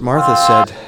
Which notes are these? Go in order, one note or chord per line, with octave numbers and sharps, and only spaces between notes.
C4 F4